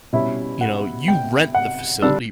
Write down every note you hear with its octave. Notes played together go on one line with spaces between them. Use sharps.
B2 G3 C#4 E4 E5
F#5
G5
F#5
D3 G3 D4 E6